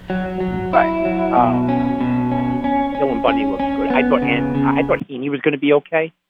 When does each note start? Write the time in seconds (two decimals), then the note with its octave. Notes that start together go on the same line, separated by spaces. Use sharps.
0.10 F#3
0.40 F#3
0.73 E4
1.05 F#3
1.37 B2
1.69 C#4
2.01 B2
2.31 C#4
2.64 C#4
2.95 C#4
3.28 C#4
3.60 C#4
3.90 B3
4.22 C#3
4.55 C#3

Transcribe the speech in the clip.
Right. Um, I mean, Dylan Bundy looks good. I thought, and I thought Heaney was going to be okay.